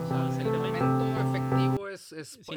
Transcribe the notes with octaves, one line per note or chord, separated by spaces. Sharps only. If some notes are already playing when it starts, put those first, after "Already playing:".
Already playing: C3 E3
C3
A3
C3
C3
C3